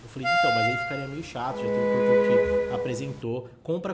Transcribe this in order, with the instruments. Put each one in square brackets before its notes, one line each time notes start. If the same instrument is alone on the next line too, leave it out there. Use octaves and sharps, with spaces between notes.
[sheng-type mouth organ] F5
[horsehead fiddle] G#3 B4